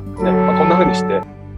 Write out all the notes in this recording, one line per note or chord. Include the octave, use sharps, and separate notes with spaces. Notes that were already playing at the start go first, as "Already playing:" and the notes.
F#3 A4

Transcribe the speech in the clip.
ねまあ、こんな風にして、